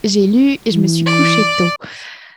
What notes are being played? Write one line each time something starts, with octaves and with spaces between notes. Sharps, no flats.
E3
D5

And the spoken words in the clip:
j'ai lu et je me suis couchée tôt.